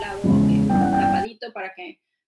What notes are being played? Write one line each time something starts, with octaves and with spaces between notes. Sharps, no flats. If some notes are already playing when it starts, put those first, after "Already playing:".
Already playing: A5
E2 C#3 F3 G#3
G2 E3 G3 A#3 C#4 G5
F#5
G5
G5